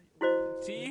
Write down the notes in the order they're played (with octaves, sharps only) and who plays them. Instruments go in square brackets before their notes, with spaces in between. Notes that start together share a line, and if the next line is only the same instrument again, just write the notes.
[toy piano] E4 F#4 C5 D#5